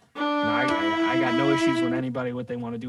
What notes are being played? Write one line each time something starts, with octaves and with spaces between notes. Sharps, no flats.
D4
E4
E4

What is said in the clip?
you know, I, I I got no issues with anybody what they want to do